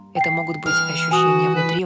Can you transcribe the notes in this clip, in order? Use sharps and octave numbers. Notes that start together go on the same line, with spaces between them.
G5 C7
E3 F6
F#4 G#5 D#6
B4